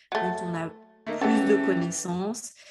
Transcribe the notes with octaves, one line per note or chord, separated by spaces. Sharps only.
F#3 A3
A3 A#3 D#4
E3 B3 C#4 G4 A4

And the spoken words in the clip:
quand on a plus de connaissances